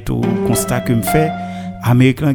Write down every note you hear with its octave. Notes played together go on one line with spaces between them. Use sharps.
F#3 G3
E5
F5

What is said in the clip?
tout constat que me fait américain